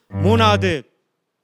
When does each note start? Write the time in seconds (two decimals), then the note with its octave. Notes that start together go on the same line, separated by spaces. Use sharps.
0.12 G2